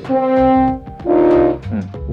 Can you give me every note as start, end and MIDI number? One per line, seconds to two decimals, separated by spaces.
0.10 0.72 60
1.06 1.50 39
1.06 1.50 62
1.06 1.50 63
1.06 1.50 65